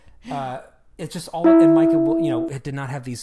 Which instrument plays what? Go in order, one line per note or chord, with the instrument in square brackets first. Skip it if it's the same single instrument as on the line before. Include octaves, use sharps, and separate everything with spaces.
[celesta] E4 E5